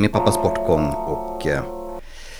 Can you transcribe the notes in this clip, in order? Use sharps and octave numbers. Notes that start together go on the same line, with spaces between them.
F3 F#3 A3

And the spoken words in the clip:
min pappas bortgång och eh,